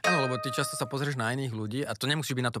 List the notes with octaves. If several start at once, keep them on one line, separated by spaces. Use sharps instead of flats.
D#5 G6